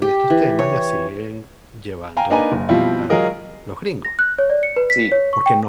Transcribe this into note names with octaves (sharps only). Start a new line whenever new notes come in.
G4
E3
C#5
F5 G5 G#5 A#5
A#3 D4 D#4 B4 G#5 A#5
F#1
B2 F3 G3 C4 E4 F4
F#3 G#3 F4 G#4 A#4 D#5
A#6
F#6
C#5
D5
C#7
B4
B6
C#5
C#6
G5